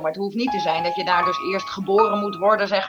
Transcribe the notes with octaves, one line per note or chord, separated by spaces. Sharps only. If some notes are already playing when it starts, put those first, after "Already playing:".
G#5
G#5
D#6
C#6
D#6